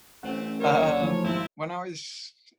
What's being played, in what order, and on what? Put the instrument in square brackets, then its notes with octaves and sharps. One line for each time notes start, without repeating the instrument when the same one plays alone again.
[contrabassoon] A1 [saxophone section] A3 C4 [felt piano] C#4 F#5
[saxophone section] D3 G3 C#5 [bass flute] A#4
[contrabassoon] F#1
[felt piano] E3 A3 D#4 [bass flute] F3
[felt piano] G#1 [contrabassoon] D#2 [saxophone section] C4 D#4 E4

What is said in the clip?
Uh, when I was